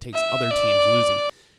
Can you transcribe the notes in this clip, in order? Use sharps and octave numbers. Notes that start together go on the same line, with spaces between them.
E5
D5